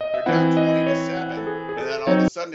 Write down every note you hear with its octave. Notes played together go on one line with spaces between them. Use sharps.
D#5
E5
E3 C4 E4 F#5
D#5
C#5
F#5
A4
G#4
G#4
A4
F#3 C4 D#4 C#5